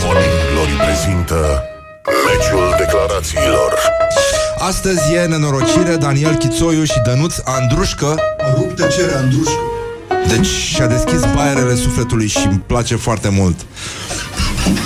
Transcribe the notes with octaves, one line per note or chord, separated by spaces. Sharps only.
B4
C#5
E5
D#5
C#5
B4
D#5
D#5
E5
D#5
D#5
D#5
D#5
E5
E5
C#5
D#5
D#5
E4
D#4
E4
E4
D#5
E5
D#5
D#5
C#5
A#4
F#4
D#4
D#4
B3
C#4
C#4
B3
C#4